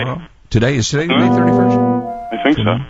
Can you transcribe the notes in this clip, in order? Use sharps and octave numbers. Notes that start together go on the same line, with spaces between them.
A#2 G3 B3
F5